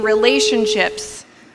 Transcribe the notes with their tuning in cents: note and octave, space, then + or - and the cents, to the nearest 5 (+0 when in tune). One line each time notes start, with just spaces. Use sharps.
G#4 +45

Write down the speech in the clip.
relationships